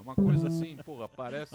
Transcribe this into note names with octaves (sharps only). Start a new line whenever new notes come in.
G3
D3
E3